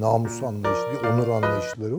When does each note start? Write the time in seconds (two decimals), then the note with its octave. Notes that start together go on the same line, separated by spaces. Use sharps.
0.25 A#2
0.64 F3 A#4 D5
1.04 A#2 D5 F5
1.43 F3 B4 D#5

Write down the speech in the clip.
namus anlayışı, bir onur anlayışları